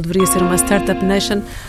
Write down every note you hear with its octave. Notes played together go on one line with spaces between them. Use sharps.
A#3 C4 F4 C#6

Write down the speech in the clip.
deveria ser uma startup nation,